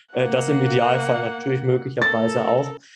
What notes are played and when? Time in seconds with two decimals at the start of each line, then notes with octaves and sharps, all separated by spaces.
0.14 A#3 F#5
2.02 A4 A#4 A6